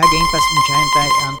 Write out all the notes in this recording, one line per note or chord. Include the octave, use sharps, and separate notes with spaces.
C6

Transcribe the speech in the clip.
a Game Pass mucha gente han